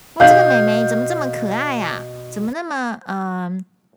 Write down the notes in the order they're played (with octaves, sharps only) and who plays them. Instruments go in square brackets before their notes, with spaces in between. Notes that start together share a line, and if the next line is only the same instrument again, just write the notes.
[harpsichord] B2 [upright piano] F5 G6